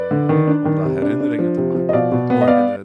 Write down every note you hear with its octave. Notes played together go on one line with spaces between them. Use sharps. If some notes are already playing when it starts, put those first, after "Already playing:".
Already playing: B4 D5
D3
D#3
D4
D#3
C3
D4
D4
F3
C3
F3
D#5
B2 D5 F5
B2
B3
D#5
B3 D5 F5